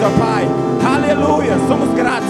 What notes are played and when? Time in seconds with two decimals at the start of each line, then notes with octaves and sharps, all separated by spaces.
0.15 C#2 F4
0.41 C#2
0.66 B3
0.91 F#2
1.17 F2 D#4
1.43 F2
1.68 A#3 E4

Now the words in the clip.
ó Pai. Aleluia. Somos gratos,